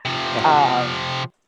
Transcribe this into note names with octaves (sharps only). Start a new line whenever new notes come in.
C3 F3